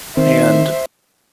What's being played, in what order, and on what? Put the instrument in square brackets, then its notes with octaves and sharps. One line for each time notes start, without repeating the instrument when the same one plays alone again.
[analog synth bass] D#3 [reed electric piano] C4 [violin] C5 [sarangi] E5